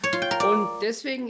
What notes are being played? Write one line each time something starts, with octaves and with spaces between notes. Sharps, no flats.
C#5
F4
G5
A#4
D5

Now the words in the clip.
Und deswegen